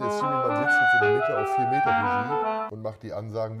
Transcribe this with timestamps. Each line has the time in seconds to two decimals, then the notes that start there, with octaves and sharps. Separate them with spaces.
0.01 G#3
0.22 C4
0.49 D4
0.65 F#5
1.01 G#4
1.21 E5
1.36 G4
1.71 G5
1.86 A#3
2.02 B3
2.30 A4
2.44 A3